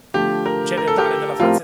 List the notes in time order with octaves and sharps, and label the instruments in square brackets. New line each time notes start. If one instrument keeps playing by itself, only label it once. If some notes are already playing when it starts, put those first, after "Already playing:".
[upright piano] D3 F3 A3 [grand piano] G4
[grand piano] A#4
A#4
A4
G4
[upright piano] A2 F3 C4 G4 A#4 [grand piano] F4